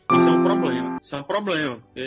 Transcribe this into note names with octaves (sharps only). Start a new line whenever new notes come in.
C3 F3 C4 D6